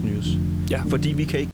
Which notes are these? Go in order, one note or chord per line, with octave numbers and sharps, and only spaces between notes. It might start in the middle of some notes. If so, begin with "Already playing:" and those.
Already playing: F1 F2 D3
F1 F2 D3
F1 F2 D3